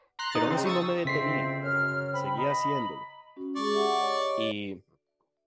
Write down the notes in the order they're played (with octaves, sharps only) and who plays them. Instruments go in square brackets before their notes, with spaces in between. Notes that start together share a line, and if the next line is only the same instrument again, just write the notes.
[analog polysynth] A#5 C6 F#6
D#4 A6
C#3 C4
C#6 D#6 E6 A6
[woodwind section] F2 E3 C4 [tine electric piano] C#3 B6 C7
[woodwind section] F#2 F6
C4 B5
D#5 A#5 B5
[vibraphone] C#4 F#4
[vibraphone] G#3 G#4 [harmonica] D5 C#6
[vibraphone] G4 E5 F#5
G4 C#5 D#5